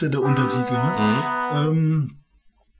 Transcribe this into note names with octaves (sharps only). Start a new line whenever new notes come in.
B3 C4 D4 G4
E5 A#5 B5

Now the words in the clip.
ja der Untertitel, ne? Mhm. Ähm,